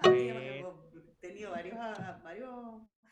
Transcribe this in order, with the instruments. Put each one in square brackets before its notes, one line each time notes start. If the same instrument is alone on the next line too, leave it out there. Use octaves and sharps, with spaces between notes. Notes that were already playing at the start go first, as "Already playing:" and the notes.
[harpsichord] F#4 D#5